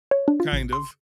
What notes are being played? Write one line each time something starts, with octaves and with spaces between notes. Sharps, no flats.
C#5
D4
F4
A1
C6